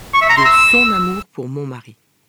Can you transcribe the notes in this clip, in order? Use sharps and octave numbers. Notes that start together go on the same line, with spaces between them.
C#6
E5
A#5
C6
E6